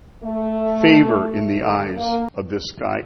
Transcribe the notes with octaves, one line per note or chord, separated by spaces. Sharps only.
A3
D3
A#3